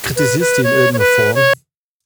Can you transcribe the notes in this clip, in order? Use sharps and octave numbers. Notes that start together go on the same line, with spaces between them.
B4
B4
C#5
C#5
B4
C#5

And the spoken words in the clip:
kritisierst die in irgendeiner Form.